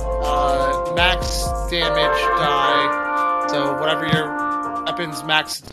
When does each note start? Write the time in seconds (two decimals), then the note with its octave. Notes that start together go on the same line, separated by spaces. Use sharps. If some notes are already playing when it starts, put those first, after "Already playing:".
Already playing: A3 C4 C5 F5
0.20 F4
0.60 F3
1.01 A#3
1.42 A#3
1.81 A#3 A#4 D5
2.01 A4 C5
2.22 F4 A4 C5
2.63 D4 A#4 D5
3.03 D4
3.43 D4
3.84 A#3
4.24 D4
4.65 A#3
5.06 D#4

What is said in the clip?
uh, max damage die. So whatever your weapons max